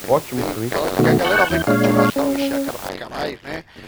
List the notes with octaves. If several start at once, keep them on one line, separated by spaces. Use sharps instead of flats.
B2 D#3 A3 F#4
F#5 A5 C#6 F#6 G6
E2 E4 G6
A#2 G#3 D4 C#5 F5
C#4